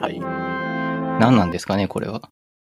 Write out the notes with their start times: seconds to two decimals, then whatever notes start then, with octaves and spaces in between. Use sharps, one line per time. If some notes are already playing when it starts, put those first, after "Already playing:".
Already playing: F2 E3 G3
0.20 C4 C5
0.59 E3 A3 C4 F4
0.98 C4 C5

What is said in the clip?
はい。何なんですかね、これは。